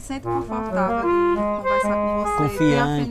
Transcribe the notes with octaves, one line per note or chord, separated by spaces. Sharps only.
A#2
A3
F#3
A#3
F4
G#3
C5
G#3
G#4
B4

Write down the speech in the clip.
sente confortável de conversar com você, confiante,